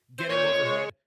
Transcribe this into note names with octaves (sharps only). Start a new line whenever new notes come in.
C5
A#2 C#5
G#3
G#3